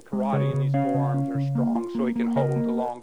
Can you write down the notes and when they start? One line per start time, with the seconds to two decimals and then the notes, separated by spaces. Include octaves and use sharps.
0.13 G#3
0.33 C#3 G#4 C#5
0.54 C#3
0.74 C#4 C#5 F5
0.94 C#3
1.14 C#4
1.35 C#3
1.55 A#3
1.75 F4
1.95 A#3
2.16 A#3
2.36 C#3 A#4 D#5
2.56 A#3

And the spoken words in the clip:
karate and his forearms are strong so he can hold a long